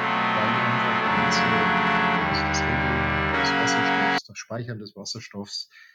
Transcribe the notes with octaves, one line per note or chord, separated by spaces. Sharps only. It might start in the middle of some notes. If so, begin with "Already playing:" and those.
Already playing: B2 F#3 A3 C4 F4
F2 C#3 F#3 A3 D4
D#2 D3 G3
C#3 F#3 A#3 C#4 F#4